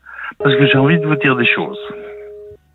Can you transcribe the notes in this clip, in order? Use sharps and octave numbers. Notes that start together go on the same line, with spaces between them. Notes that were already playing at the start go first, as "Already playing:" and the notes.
G#4 D#5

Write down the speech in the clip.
parce que j'ai envie de vous dire des choses.